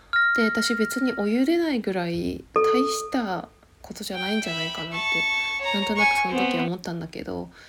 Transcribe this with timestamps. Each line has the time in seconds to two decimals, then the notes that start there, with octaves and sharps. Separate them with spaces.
0.13 F6 A#6
2.56 A4
4.14 G5
4.45 E5 B5
4.93 A5 C#6
5.61 C#5 A#5
5.96 G#5 C#6
6.29 B3 C4